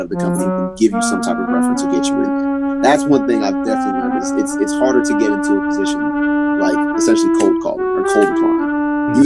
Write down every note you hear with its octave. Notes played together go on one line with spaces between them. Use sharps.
F3
F#3
A#3
A#3
B3
C#4
C4
C4
B3
C4
C#4
D4
D4
E4
F#4
G4
E4
D4